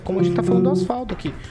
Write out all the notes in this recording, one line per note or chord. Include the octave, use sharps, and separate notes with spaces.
F#4
C#3 F3 F4
F#3 F#4
F#3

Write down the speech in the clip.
Como a gente tá falando do asfalto aqui.